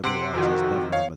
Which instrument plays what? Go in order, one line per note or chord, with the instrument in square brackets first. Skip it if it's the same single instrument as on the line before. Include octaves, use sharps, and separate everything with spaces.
[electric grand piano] C3 C6 D7 [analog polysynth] F#5
[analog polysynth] F2 D#3 [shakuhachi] F#4
[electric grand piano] C#5 F5